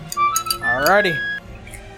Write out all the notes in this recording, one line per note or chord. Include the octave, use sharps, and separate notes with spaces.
D6
E6
E6
A6
F#6
G#6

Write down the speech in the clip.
alrighty.